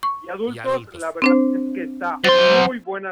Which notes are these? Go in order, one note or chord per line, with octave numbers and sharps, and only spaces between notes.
C#6
C4 D4 C5
F#3 C5 C6 A6